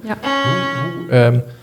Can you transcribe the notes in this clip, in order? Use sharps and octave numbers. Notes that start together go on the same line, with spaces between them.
C#4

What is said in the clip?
Ja. Hoe, hoe, ehm,